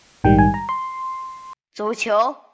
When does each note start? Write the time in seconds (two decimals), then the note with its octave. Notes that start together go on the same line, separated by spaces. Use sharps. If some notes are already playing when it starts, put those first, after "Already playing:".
0.24 A#1 G#2 D#3 G3 G5
0.39 G#5
0.54 A#5
0.69 C6